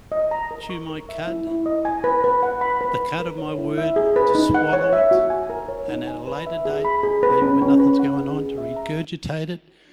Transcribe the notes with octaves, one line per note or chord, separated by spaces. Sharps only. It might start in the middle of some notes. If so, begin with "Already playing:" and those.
D#5
A#5
A#4
C#6
A#4
E5
E4
E4
D#5
G#5
B4
B4
F#5
B5
B4
B4
A#4
C#5
E4
E5
G#4
B4
D#4
F#5
C#5
E5
F#4
G#5
A#4
C#5
D#4
G#5
B4
E5
G#4
B5
G#4
B4
C#4
C#4
B4
F#5
G#4
G#4
E5
A#5